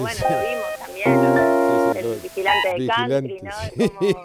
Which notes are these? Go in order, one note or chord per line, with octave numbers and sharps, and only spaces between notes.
C5 D#5 G5
C3 C#4 F4 A#4
E5 A6
G#5 A#5 B5 D#7